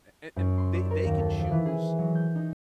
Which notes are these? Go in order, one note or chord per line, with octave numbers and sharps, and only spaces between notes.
F#2
C6
D5
A#4
D#2
A4
F3
E3
G#4
F#3
G6
D#4